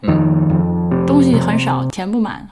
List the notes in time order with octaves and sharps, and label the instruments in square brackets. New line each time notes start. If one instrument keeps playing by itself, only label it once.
[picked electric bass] F2 D#3
F2
C3
C3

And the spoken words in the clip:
嗯，东西很少，填不满。